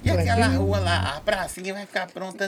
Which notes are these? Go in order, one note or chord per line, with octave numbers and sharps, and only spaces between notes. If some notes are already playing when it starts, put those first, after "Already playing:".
F#2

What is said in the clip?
E aquela tranquilo. rua lá, a pracinha vai ficar pronta?